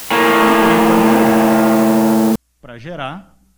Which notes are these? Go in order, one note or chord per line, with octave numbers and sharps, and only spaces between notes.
A2 A#3